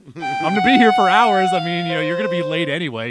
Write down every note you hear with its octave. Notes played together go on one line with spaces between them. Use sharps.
G5
F#5
F5
C5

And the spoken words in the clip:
I'm gonna be here for hours. I mean, you know, you're gonna be late anyway.